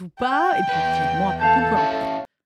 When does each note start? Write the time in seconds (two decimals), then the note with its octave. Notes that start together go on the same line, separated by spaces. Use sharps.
0.22 G5
0.69 E2 B4
1.39 A4 F5 A5 G6
1.77 C#4 E4